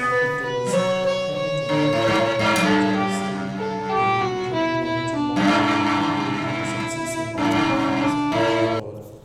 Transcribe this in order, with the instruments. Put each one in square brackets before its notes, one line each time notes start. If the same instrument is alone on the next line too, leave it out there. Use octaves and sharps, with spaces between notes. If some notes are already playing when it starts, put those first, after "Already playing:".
Already playing: [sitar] B3
[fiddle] B4
B4
[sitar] G3
[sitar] F#3 [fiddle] C#5
[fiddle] C#5
C#5
[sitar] D3
A2
G2
A2
G2
G2
[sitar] F#2 [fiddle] A4
[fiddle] G4
A4
G4
F#4
E4
E4
D4
[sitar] F#2
G2
[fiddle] E4
[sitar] G2 [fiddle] D4
[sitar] A2
G2
[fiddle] C#4
D4
[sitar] A2 [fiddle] E4